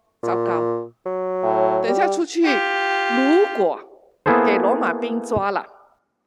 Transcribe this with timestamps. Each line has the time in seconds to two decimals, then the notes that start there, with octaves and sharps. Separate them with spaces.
0.23 A#2
1.06 F#3
1.43 A2
1.87 G3
2.43 F4 G4
4.26 A#3 B3 E4 G#4 A4 C5